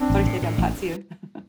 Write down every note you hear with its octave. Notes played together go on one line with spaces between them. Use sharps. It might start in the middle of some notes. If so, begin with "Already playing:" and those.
Already playing: C4 D4
A1
A2
A2
A1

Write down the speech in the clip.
Soll ich dir da ein paar erzählen?